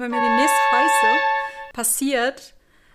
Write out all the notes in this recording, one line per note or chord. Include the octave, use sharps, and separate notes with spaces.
C#5 A5